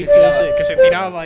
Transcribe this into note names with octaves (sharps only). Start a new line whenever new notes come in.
D5
C5